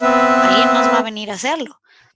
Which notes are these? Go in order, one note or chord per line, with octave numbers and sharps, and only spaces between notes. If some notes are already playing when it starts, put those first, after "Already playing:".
B3 C4 B4 E5